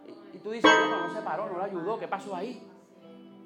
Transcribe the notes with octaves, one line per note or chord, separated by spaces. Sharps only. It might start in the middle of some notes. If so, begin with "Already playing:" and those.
D#4 A4 C5 B5 C#6